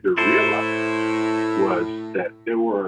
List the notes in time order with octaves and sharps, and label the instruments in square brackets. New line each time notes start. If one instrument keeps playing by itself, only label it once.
[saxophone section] A2 [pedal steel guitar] E4 A4 C5